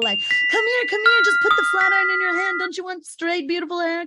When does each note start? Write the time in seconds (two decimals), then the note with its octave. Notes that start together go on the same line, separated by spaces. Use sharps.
0.02 F7
0.31 B6
1.06 F6
1.51 D#6
1.81 B6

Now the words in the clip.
Like, come here, come here. Just put the flat iron in your hand. Don't you want straight, beautiful hair?